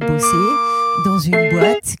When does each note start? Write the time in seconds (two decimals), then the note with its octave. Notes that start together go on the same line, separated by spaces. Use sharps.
0.01 A#3
0.23 D6
1.33 A3 C7
1.61 G#4 E5 F7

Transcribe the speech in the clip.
bosser dans une boîte